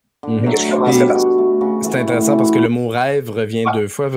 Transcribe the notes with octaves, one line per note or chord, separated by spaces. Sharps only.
D3
F#3 A3
B2
G3
B2 F#4
A3
C#3 F#4
E3 A3
A2
E3 A3
F#4